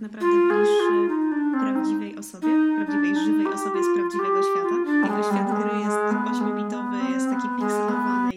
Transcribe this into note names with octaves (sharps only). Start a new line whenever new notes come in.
F4
G#4
F4
D#4
D4
C4
D#4
D#4
D4
D#4
G4
F4
F4
G4
F4
D4
G3
G#3
G3
B3
G#3
G#3
B3
G#3
B3
C4
B3
G#3
B3